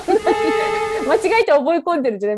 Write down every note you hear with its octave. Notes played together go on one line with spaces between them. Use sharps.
G#4 A4